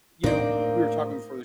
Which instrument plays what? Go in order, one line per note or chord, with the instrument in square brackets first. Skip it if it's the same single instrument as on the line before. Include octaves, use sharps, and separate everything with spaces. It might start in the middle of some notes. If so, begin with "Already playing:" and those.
[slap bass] A2 D4 [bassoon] A#3 [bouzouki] C4 D5 [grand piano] D#4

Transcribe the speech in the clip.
you know, we were talking before the